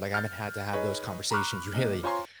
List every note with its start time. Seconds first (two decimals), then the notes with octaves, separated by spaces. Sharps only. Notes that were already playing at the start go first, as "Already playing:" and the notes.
0.14 F6 G6 A6
0.73 D#4 G#4 B4 C#5
1.31 A#5 B5 C#6 D6 F6 F#6
1.73 A#1 D#4
2.03 F4 C5 C#5 G#5 A#5 C6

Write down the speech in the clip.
Like i haven't had to have those conversations really.